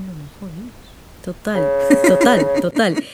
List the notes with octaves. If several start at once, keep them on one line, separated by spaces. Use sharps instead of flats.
C#3